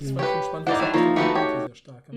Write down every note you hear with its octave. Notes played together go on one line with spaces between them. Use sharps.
G4 B4 C#5
D#4 E4 C5 D5 F#5
D#3 F#3 D4 E5
F3 A#3 D#4 C#5 D5
E3 A3 B3 F#4 G4 C#6
G4 C#5